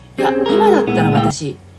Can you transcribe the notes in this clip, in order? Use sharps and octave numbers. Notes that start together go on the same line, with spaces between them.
C4 C#4 G4 G#4
G#3 G#4 A#4
A#2 G#3 B3 E4
A3 F5 G5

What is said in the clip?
いや今だったら私